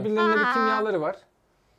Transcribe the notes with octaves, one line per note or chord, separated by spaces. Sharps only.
F4
E4
D4
B3
C4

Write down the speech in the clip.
Birbirlerine bir kimyaları var.